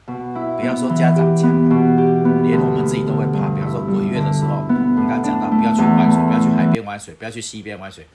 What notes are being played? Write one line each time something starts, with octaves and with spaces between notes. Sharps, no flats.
B2
E4
B3
E3
G4
B3
B2
G4
B3
D2
B3
D3
G2
E4
G3
D3
E4
B3
A2
D4
A3
E2
A3
E3
E3